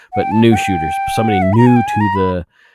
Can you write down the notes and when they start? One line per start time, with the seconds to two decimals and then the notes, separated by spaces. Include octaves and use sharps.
0.13 F#5
0.22 G5
0.32 A5
0.51 F#5
0.56 G5
1.28 F#5
1.42 E5
1.53 B5
1.58 A#5
1.67 G#5
1.76 G5
1.87 G#5
2.01 A#5
2.15 B5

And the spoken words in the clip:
But new shooters, somebody new to the